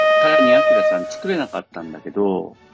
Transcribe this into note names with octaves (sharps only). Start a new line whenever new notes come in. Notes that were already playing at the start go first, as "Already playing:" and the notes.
Already playing: D#5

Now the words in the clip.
谷明さん作れなかったんだけど、